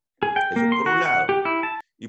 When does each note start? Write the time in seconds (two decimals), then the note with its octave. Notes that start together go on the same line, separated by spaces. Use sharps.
0.23 G#4
0.36 G5
0.56 A#3
0.72 C6
0.86 F#4
1.06 F#5
1.29 G4
1.45 E4
1.63 A5